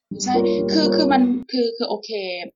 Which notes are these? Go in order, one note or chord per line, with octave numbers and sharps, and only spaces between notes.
G3
A#3 F4 A#4 C#5
G3
A#3 F4 A#4 C#5
A#3